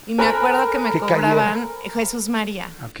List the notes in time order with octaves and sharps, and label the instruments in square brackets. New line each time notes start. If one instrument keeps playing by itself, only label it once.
[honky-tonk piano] A4 A#4 C5 G#5 B5 F#6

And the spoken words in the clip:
y me acuerdo que me ¿Qué calle cobraban Jesús María.